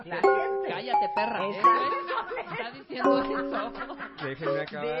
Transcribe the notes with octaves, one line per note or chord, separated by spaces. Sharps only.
G4 C5 G5
G#5
A#5
C6
F4 C5 C#6
C#4 G4 C#5 C6
E4 G#4 C#5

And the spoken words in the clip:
la gente. Cállate, perra. Está diciendo eso. Déjenme acabar.